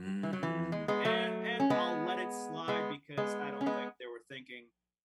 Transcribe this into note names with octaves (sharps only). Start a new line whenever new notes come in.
E3
F#3
E3
G#3
G#3 B3
F#3 A3
C#4
G#3 B3
G#3 B3
G#3 B3
C#4
G#3 B3